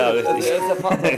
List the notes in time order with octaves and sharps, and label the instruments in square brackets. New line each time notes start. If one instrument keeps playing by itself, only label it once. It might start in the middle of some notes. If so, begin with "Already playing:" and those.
Already playing: [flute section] A#4
F#4
F#4 G#5
C#5
F#4 A#5